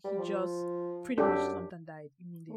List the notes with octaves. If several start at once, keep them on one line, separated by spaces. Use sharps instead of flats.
G3
F3
F#2 D4 G4 A4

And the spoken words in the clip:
He just pretty much slumped and died immediately.